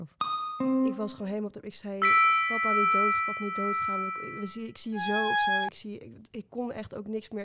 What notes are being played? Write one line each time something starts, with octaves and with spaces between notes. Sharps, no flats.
D#6
C4
E6 B6 D7
G#5